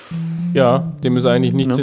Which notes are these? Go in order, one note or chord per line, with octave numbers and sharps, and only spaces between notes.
E3
F3
F3
E3
D3
E3
F3